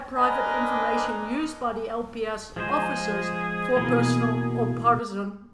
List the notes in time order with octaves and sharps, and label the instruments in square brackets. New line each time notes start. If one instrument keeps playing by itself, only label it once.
[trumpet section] C4 D4 A#4 B4 D#5 G#5
[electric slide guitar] F3 G#3 C5 [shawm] G#4
[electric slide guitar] B2 E3 A#3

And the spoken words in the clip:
private information used by the LPS officers for personal or partisan